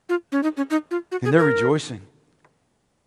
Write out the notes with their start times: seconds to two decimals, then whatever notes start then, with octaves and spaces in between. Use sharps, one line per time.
0.09 F4
0.32 C#4
0.43 D#4
0.57 C#4
0.70 D#4
0.91 F4
1.12 F#4
1.25 G#4
1.39 A#4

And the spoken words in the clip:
And they're rejoicing.